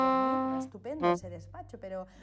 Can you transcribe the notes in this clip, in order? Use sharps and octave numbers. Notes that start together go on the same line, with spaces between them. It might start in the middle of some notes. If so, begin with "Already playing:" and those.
Already playing: C4
F3